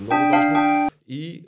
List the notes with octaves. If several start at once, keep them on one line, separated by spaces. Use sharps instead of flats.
D4 G5
D4 F5
D4 G5